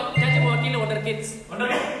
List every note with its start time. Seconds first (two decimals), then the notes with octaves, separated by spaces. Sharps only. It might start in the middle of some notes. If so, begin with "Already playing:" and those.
0.14 D3 C7 F7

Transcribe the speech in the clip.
Caci mewakili Wonder Kids. Wonder Kids.